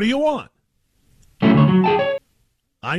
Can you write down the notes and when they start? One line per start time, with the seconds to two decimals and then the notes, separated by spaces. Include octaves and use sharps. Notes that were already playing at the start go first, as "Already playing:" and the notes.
1.42 F#3 A3 C#4 E4
1.54 D2 C#5
1.68 F#3
1.84 G#4 G5 A5
1.99 C#5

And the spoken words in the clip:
do you want? I